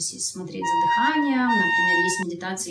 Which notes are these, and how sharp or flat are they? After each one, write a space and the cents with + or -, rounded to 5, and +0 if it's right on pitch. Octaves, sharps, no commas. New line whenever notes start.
A#5 +20
A#5 -20